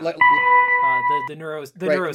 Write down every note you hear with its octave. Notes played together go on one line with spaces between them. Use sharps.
B5
B4
B5